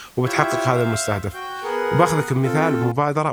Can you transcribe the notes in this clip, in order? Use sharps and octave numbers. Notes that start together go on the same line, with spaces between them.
E4 F4 G4 C5 C#5 E5
C5 E5 F5
F#4 G5 G6
B3 G#4 A#4 F#5
C4 F4 A4